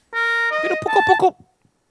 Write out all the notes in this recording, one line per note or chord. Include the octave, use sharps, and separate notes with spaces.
A#4
D#5
A5